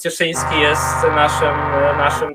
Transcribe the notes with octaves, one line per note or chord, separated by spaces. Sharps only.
E2 C3 D#3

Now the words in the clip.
Cieszyński jest naszym, naszym